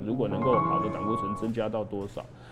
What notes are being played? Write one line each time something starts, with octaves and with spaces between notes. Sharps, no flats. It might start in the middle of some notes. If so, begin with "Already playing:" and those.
Already playing: C3
C#3
F#2
C6
E3 C#6